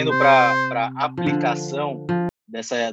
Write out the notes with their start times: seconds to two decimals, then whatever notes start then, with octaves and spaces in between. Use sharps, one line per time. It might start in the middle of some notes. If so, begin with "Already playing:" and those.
Already playing: C3
0.11 C5
1.17 F3
1.26 D3
2.09 F3